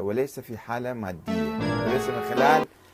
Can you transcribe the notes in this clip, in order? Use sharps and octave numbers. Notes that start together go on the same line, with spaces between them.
A3 E5
G#1 A#2 E3 D4 A#4 G#6
A3 F#4 G#4
A#3 C#4 D#4 G4 B4 C5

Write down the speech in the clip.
وليس في حالة مادية. وليس من خلال